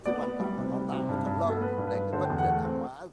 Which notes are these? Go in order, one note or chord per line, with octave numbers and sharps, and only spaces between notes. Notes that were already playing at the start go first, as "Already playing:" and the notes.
B3 D5
B3
G3
C3
G3
C3
G2
G2
B3
A4
B3 B4
G2
B4
G2
D3 C5
G5
E2
F#5
A3
C4